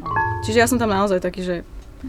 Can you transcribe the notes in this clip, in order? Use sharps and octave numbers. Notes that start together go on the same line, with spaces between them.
A2
G#2
F2